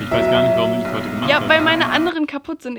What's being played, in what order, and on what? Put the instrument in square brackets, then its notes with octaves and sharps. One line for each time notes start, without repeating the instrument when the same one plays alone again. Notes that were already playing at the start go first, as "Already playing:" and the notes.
Already playing: [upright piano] B1
[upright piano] F#3 [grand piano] E5
[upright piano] F#3
B1
A#2
B1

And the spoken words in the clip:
Ich weiß gar nicht, warum sie das heute gemacht hat. Ja, weil meine anderen kaputt sind.